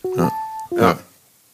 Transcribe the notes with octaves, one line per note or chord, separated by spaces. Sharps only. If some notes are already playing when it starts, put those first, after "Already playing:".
F#4
A5
F4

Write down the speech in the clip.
Ja. Ja.